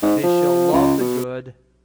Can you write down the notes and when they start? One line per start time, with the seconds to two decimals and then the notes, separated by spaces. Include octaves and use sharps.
0.02 G#2
0.23 F3
0.73 C#2
1.00 B2